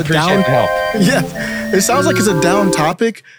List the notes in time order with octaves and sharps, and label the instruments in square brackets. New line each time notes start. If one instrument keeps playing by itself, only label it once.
[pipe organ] C5 D#5 F5 G5 C6 G6
D3 F3 C4
A3 D5 A#6
A#2 F#3 F#4 F6 G6
D4 E4 G4 C5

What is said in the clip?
a down. Help. Yes. It sounds like it's a down topic,